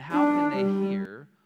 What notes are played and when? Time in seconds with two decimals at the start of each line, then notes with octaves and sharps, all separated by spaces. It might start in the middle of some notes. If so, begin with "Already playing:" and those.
0.11 D4
0.53 G3